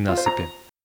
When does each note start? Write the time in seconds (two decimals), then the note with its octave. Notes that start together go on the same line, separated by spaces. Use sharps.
0.09 F4
0.17 C5
0.26 A#5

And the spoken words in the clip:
насыпи.